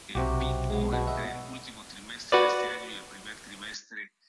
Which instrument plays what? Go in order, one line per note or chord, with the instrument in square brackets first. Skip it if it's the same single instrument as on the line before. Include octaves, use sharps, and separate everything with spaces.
[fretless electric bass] B1 [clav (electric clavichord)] C3 F#4 G4
[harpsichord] G#3 B3
[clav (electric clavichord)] B2 [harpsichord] F#4
[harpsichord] D#5 E5 F#5
[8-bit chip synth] F#4 B4 D5